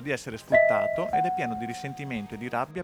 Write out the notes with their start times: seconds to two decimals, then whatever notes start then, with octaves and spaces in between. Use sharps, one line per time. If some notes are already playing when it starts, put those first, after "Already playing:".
0.52 D#5 E5 B6
1.13 F#5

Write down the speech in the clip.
di essere sfruttato ed è pieno di risentimento e di rabbia